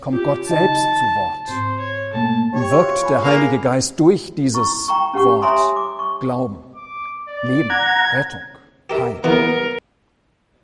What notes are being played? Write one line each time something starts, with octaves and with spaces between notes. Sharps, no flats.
F4 G4
C#3 D#4 D#5 A5
G#2 C4 C5
C#5
B2 A3 A#3 A5
G4 C#5
F4 F#4 E5
G#5 B5 C#6
G#3 A#3 F5
E4 C#6
G5 A#5 C#6
C#4 G4 F#5 C#6
C#5 E5 G#5 A#5 C6 D#6
D6
C#6
D6
D5
F#5 A#5 G#6
G4 A#4 E5
E3 A#3 B3 A#4